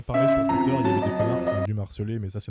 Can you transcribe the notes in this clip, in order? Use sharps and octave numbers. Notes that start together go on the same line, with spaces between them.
C#3 E5
F2 A#5
F#3 A5
D#5
F2 D#5
D#5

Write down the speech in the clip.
parlé sur Twitter, il y avait des connards qui sont venus m'harceler, mais ça c'est